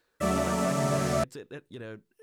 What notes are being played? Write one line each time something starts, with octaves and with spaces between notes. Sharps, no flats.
D#2 C#3 F#3 A3 D5 E5